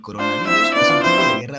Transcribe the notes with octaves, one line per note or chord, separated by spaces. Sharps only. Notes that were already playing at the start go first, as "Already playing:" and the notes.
D4 F4 C5
C4 E4 E5
B3 D4 D5
D4 F4
C4 E4 C5
E4 G4